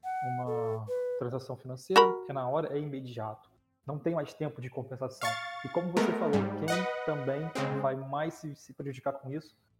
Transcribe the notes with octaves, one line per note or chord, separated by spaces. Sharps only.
F#5
A4
B4
F#4 A#4 B5
F5 C#6 A6
G#3 A3 B3 A#4
G#2 G3
B4 D#5 F#5
C#3 G#3 C4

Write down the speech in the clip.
uma transação financeira, é na hora, é imediato. Não tem mais tempo de compensação. E como você falou, quem também vai mais se, se prejudicar com isso?